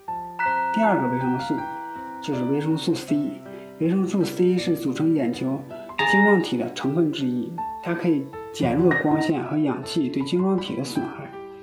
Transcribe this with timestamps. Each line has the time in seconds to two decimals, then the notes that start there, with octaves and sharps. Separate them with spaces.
0.39 A#5 F#6 B6
5.99 G#4 A5 A#5
8.61 E2
8.79 F#4
8.91 A#6
9.11 D#4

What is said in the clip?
第二个维生素 就是维生素 C。维生素 C 是组成眼球 晶状体的成分之一，它可以减弱光线和氧气对晶状体的损害。